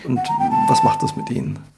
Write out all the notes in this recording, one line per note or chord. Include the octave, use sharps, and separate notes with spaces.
F#5
A#5
G5
A5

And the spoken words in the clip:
Und was macht das mit Ihnen?